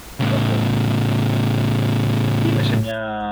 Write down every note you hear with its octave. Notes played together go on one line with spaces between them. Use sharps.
A2 C#3